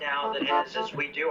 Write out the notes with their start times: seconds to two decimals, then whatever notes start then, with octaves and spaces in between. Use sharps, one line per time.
0.22 A3
0.49 D4 F4 A4
0.75 A3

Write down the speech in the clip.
now that has, as we do,